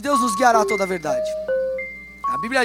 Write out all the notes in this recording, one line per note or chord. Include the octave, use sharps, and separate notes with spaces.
C#6
G4
C7
D#5
C5
C7
C#6